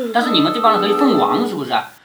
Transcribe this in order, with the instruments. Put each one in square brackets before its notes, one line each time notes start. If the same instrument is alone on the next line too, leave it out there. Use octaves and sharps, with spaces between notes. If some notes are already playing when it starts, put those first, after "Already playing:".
[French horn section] D4 D#4 [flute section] A4 D#6 E6
[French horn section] B3 D4 G#4